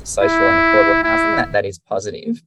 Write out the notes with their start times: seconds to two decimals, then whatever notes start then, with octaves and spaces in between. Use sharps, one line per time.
0.22 E4
1.03 E4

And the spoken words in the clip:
of social and affordable housing, and that, that is positive.